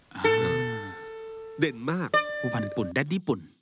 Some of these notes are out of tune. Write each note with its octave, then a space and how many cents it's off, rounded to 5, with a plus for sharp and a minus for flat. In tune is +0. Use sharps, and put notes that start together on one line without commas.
A4 +20
D5 +25